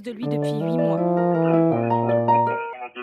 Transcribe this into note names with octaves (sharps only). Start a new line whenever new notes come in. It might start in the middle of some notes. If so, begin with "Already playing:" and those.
D3 D4
D5
E3 A#4
D5
F3 E4
A#4
E3 A#4
E4
A#2 G5
A#5
D5
A#5
A#4